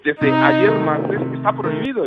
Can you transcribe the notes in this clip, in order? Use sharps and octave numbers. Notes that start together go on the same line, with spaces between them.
C3 D#4
D#3 A3
C3
D#3 A3